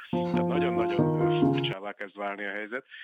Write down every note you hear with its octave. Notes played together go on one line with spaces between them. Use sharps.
F3
F3
F4
F4
D#3
F4
C#3